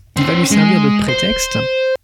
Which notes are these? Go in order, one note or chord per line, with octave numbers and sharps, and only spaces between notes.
C#4 C5
G#3
C5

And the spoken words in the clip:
il va lui servir de prétexte